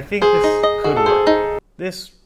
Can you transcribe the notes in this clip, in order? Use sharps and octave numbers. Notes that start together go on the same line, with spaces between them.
G#4 C5
D#4
D#5
F#4 G#4
A4
G#4 C5
D#4